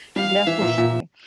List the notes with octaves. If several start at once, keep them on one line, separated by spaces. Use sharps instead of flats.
G3 F5
E3 E5
A#2
A#2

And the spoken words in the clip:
для слушателей.